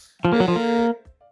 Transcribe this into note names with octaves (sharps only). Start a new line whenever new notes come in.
F3
A#3
F#3
F3
A#3